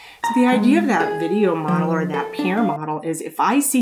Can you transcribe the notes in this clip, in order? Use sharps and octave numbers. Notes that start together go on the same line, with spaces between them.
A#5
G#3
G#4
F3
A4
D4
F5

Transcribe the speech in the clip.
So the idea of that video model or that peer model is if I see